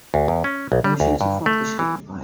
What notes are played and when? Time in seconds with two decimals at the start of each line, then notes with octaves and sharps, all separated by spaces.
0.14 D2
0.28 E2
0.44 C#4
0.72 B1
0.84 G3
1.00 D2
1.21 G2
1.46 A3
1.79 E3